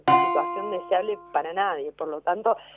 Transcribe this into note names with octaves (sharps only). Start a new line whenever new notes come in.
F4 F#5